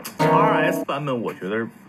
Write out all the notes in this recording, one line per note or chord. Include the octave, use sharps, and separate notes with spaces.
D#3 E3 F#3 B3 C#4 D#4